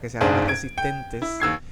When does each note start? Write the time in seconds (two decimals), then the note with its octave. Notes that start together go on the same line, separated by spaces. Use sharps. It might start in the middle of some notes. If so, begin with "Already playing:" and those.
0.21 F#1 B1 G#2 D4 G#4 C5
0.48 G#6 D7
0.78 G5
1.22 E4
1.40 D#2 E6 G#6 C7